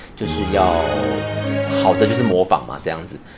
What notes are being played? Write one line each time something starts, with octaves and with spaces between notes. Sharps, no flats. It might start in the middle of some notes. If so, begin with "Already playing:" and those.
D#2 D#3 G#4 G#5
F#4 F#5
G#2 D#3 D#4 D#5
G#2 D#3 C#4 C#5
G#2 A#4 A#5